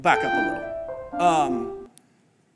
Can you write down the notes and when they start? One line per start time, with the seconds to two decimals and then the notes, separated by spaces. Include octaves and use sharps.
0.12 A4 G5
0.24 F4
0.33 D4
0.37 E4
0.50 D5
0.62 E5
0.88 C5
1.13 D4 F5
1.26 E4
1.38 F4
1.52 G4